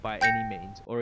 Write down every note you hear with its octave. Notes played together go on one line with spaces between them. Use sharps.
G5 G6 A#6 C#7